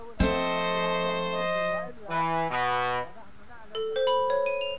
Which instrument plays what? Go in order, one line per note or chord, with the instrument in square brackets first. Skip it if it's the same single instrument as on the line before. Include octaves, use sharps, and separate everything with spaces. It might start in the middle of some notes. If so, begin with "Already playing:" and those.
[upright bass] F3 [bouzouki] A3 C4 [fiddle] C5 [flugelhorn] D#5
[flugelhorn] D#5
[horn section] E3
B2
[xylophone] A4
C5
B5
C#5
D#7
F7